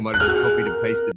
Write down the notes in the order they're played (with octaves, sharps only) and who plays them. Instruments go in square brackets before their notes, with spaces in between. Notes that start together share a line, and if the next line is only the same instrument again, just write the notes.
[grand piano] F#6
[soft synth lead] G#4 [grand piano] F6
[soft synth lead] F#4
G#4
A#4